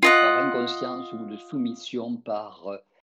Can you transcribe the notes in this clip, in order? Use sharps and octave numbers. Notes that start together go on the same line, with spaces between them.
F4 D#5 F#5